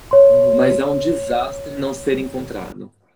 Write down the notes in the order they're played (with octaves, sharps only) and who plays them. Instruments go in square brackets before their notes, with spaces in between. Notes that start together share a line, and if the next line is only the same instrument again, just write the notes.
[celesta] C#5 C6